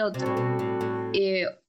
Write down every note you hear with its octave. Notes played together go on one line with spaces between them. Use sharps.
C3 G3 C4 F#4 A4
A2
B2
A2
A2